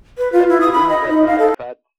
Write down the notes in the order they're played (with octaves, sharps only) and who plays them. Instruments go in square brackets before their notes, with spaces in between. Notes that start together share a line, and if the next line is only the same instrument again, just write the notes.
[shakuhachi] B4
F4
E4
D#6
B5
D#5
D#4
F5
A4